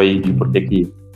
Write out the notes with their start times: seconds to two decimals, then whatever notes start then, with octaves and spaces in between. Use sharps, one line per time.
0.12 F#2
0.18 G#2
0.24 F#3
0.29 C3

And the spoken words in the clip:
aí de por que que